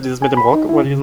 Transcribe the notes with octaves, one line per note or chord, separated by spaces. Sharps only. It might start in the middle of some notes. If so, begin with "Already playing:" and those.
G#5
B5
D#4
E4
C#3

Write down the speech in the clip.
dieses mit dem Rock wollte ich jetzt